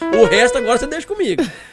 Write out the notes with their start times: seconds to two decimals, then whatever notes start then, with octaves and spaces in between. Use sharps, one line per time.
0.01 E4
0.13 C#5
0.24 A#4
0.36 B4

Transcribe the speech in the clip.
O resto agora você deixa comigo.